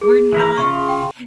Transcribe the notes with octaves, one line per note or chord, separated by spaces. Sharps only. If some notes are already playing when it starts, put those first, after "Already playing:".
G#4
E3 E4 A#4
C#3 F4 E5 C#6
G5